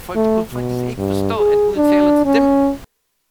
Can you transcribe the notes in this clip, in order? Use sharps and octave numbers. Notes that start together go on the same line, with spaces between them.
A3
B2
G2
G#4
D4
C#4